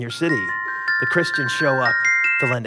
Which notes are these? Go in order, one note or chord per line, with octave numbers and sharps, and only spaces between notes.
F6
C6 A#6
C6 A6
C6 G6
F6 A6
F6 A6
F6
G6
C6
G6
F6
F6 A#6
F6 C7
F6 E7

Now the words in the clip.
your city, the Christians show up to lend